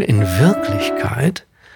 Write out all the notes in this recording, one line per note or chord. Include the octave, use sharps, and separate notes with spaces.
C#4 E5
D4
E4
D4
F#4